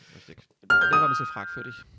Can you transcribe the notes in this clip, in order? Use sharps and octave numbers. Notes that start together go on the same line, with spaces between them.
F6
G6
D#6